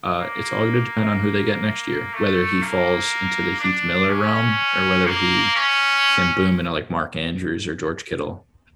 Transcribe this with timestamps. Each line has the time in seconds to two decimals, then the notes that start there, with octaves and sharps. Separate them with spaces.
0.20 A#3
2.14 A3
2.62 A#3
3.60 D4
4.09 C#4
5.06 A#3
5.56 C#4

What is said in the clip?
Uh, it's all going to depend on who they get next year, whether he falls into the Heath Miller realm or whether he can boom into like Mark Andrews or George Kittle,